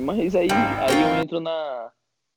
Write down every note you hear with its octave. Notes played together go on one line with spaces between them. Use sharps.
G#1 G3 A#3 G5
A#3 C4 F4 F#4 A#4 G5
E3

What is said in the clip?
Mas aí, aí eu entro na,